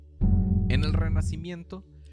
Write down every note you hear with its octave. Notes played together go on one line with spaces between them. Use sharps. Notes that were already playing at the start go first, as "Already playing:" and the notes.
E1 F2 G#2 F#3